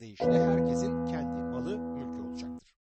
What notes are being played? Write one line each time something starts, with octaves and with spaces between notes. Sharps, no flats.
E2 B4 F5